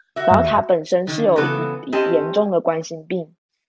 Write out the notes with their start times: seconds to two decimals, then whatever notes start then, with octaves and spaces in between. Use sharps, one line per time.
0.16 F#4 E5
1.07 D3 D#3
1.36 C#3 E3 F#3 B3 A4 B4
1.92 C4 C#4 G4 D#5 A5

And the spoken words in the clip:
然后她本身是有严严重的冠心病，